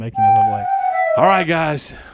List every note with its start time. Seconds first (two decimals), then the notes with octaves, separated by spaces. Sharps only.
0.15 G5
0.47 F#5
0.57 F#5
0.66 G5
0.77 F#5
0.91 E5
1.07 D#5
1.22 E5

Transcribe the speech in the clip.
making as of late. All right, guys,